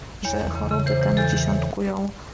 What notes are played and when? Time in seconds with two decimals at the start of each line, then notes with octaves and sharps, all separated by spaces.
0.24 E2 C#5
0.40 E3
0.55 C#3
0.71 C#3
0.86 E3 C5
1.01 E3
1.17 E2 A4
1.32 E3
1.48 C#5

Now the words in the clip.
że choroby tam dziesiątkują